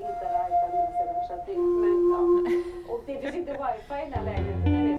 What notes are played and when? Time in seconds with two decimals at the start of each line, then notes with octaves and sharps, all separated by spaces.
0.01 F5
1.54 F4
4.15 G2
4.37 F2
4.66 D4